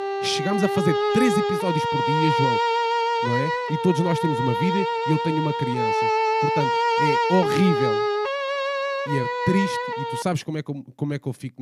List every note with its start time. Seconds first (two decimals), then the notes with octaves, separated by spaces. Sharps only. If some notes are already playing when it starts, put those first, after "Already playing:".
Already playing: G4
0.76 G#4
1.59 A#4
3.25 B4
3.68 A#4
5.76 A4
6.59 A#4
7.42 G#4
8.25 C#5
9.09 B4
9.92 A#4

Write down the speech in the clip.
chegámos a fazer três episódios por dia, João, não é? E todos nós temos uma vida e eu tenho uma criança. Portanto, é horrível e é triste, e tu sabes como é que eu, como é que eu fico